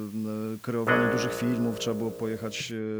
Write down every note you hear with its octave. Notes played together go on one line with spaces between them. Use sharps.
A#1 F#3 G#3 D4 D#5 F#5